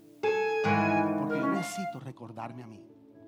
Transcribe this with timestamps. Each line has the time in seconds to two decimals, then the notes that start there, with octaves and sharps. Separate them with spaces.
0.23 A4 G#5
0.64 G#2 D#3 E3
1.29 A#4
1.42 C#4
1.54 F5